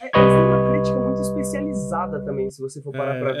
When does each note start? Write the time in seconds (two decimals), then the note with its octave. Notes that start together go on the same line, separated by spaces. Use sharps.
0.13 C2 G3 B4 D#5 C#6 G#6